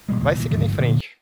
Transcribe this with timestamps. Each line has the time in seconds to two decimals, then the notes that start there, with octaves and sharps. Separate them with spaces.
0.09 A#2 G3 G#3
0.21 B1 E2 D3
0.35 A#2 E3
0.51 D2 G#2 C#3 F3
0.66 G1
0.79 A#2 D3 F#3